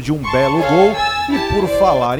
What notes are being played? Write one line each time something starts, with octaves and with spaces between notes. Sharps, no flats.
A5 C6 C#6
G#4 A4 C#5 F5
G#5 E6 A6
E4 G4 A5
C5 D5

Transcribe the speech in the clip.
de um belo gol. E por falar